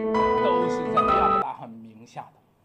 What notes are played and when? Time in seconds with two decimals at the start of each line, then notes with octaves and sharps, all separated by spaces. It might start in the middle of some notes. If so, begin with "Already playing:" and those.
Already playing: A3 E4
0.14 B3 B5
0.38 B3
0.62 D4
0.85 A3
0.97 D#6
1.08 G3 E6